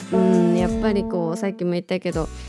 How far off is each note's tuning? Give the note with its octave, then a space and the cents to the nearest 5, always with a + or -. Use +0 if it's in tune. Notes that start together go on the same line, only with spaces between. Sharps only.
A3 +35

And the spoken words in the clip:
うんやっぱりこうさっきも言ったけど